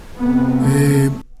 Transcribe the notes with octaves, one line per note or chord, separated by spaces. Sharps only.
F2 C3 B3
A3